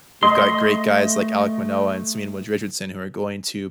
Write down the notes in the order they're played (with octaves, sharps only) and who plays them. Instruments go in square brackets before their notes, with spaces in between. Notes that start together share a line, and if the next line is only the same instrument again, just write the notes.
[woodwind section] A3 [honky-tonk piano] D#5 [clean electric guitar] C6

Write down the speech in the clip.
We've got great guys like Alek Manoah and Simeon Woods Richardson who are going to